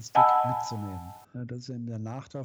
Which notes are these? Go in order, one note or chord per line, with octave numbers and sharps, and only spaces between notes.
D#5 F#5 G#5 A5 B5 E6